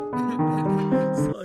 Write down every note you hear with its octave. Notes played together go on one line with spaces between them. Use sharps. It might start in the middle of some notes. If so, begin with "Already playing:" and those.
Already playing: D4 G#4
B3
D#3
G3
C4
D3